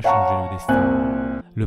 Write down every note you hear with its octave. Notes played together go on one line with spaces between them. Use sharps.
C#5 F5 F#5 A5 A#5 C#6
C2 A#2 C4 G#5 F#6